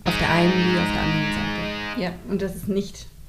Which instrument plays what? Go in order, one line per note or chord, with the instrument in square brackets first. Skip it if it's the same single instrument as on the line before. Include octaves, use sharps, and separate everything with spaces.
[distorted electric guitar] G#3 D#4